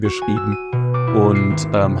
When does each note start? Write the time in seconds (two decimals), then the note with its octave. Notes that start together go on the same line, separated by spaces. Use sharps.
0.05 F#4
0.22 G#5
0.37 E6
0.52 D#7
0.72 B2
0.94 D6
1.07 E4
1.22 E4
1.35 C7
1.50 G#1
1.82 C3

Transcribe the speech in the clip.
geschrieben und ähm,